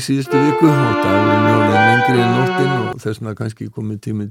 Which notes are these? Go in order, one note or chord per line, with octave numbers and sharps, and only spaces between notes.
F4 A4
D4 F4
B4 G5
F#3 F#4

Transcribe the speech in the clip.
síðustu viku og dagurinn er orðin lengri en nóttinn og þess vegna kannski komið tími